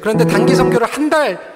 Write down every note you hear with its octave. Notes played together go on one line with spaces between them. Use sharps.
E3
F#3
F#3